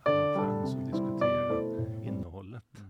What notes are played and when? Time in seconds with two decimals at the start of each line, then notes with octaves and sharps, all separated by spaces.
0.06 D3 D5
0.35 G3 D4 A4
0.64 C3
0.92 G3 C4 E4
1.21 B2 D5
1.49 A3 E4 A4 C5
1.78 A2
2.07 G3 C4